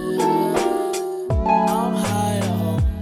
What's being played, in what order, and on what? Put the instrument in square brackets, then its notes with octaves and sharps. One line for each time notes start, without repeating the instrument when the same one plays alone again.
[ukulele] E4 A4 A#4
F4 G4 A#4
G#5 A5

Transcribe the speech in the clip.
I'm high home,